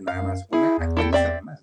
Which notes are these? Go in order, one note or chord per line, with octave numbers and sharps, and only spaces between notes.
F#2 F5
E4 G#4
E2
E4 A4 G5
C4 D5 E5